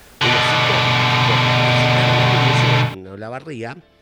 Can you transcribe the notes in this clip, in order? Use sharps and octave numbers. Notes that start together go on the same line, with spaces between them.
B2 D3